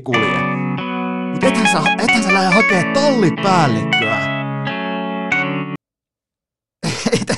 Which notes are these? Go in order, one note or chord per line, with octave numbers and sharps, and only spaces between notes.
C#3 F#3 B3 D5
F#3 B3
F#3 A3 C#4
G#5
G#5
F#3 C#4 F#5
D5
D5
C#5
E3 A3 C#4 D5
C#3 E3 A3
F#5
C#3 G#3 C#4 E5
F#3 A3 C#4
D3 F#3 C#4 F#5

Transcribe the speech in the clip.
kulje. Mutta ethän ethän sä lähde hakemaan tallipäällikköä. Et,